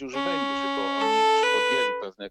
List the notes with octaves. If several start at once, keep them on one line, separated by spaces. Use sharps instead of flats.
C#4
A4
B4